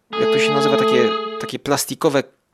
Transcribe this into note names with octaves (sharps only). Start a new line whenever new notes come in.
A3 G#4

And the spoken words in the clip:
jak to się nazywa, takie, takie plastikowe